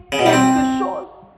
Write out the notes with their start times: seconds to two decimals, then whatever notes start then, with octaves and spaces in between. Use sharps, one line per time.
0.12 C#3
0.19 B2
0.26 G3
0.33 C4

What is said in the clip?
quelque chose